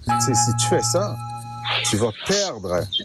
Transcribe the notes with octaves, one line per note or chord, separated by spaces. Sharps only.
A#2 G#5 E6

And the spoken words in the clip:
si tu fais ça, tu vas perdre